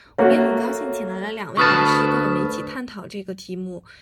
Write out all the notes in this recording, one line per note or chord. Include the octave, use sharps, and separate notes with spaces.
A3 A#3 F#4 C#5
D2 B4 A5 C#6 D#6 F6